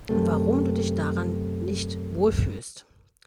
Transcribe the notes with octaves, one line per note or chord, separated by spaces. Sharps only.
F#2 C3 A3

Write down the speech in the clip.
und warum du dich daran nicht wohlfühlst.